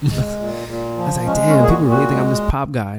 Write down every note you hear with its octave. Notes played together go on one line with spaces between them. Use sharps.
G#3
A#2
A#2
F3
G#3 C#4
C#4
A#2
G#4
F#4
A#2
F#4
G#3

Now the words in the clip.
I was like, damn, people really think I'm this pop guy.